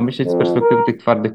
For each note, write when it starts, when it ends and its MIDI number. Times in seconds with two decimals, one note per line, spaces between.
0.24 0.54 41
0.61 0.83 70